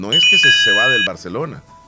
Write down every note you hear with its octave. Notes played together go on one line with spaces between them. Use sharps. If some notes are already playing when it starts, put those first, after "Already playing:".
F#7
D#7
F#7
G#6